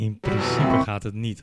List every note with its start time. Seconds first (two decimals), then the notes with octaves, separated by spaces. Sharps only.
0.24 F#3 G3 G4 B5
0.37 G#1 F2 B2 E4 A#5 E6
0.57 A#2 F#3 G#3 C4 E5 B5
0.70 A#4 D#5 B5 C#6